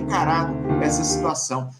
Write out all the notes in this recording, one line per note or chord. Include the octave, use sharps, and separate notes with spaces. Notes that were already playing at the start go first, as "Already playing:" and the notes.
Already playing: D2 C3 D#3
D2 C3 D#3
G4
D#2 D3 F4
G4